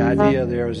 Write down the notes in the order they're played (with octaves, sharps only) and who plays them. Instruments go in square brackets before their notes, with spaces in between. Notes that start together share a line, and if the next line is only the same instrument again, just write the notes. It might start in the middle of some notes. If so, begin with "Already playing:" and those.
Already playing: [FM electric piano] F2 D#3 G3 C#4 G4
[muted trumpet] G#3